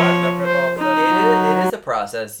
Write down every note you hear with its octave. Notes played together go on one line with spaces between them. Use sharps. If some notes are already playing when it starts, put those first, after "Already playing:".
Already playing: F3 C#5
C5
D#4
F#3